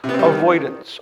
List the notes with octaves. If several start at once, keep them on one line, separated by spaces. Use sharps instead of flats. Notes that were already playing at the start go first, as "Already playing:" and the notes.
C3
B3
C4
G3
D#3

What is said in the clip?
avoidance.